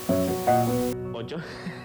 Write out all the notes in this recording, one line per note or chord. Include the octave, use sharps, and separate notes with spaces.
F#2 C#5 E5
F#3
A#2 D#5 F#5
B3